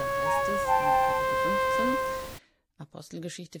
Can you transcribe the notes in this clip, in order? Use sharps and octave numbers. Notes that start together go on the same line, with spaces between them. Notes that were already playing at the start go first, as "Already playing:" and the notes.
Already playing: C#5
G#5 A#5
C5 G5 A5